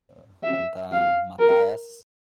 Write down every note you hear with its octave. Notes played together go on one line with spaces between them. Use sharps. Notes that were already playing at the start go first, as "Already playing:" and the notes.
E5
F5
A#4